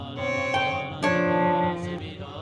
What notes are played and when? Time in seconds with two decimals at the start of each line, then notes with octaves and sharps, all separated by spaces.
0.18 C4 C#5
0.54 G5
1.02 F3 D4 C#5